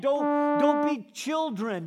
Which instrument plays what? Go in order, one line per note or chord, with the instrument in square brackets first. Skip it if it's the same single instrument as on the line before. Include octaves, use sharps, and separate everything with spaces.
[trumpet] D4